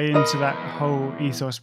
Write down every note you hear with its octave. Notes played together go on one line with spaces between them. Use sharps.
E2 A#4 D#5 B5